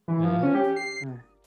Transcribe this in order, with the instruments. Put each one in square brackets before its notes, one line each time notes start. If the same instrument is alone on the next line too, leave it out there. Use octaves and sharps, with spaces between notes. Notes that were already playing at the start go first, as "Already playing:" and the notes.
[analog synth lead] E3
F3
C#4
G4
C7